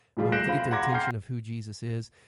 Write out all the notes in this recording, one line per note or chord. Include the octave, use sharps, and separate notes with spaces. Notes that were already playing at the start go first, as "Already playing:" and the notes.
A2 F3 G3 F4 G#4
F#6 G6 A#6 C7 D7 E7
C3 C4 F4 F5 B5
F#5 A#5 C6 D6 G#6 A#6
F#5 G5 C6 F6 G6 C7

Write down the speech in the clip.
Um, to get their attention of who Jesus is.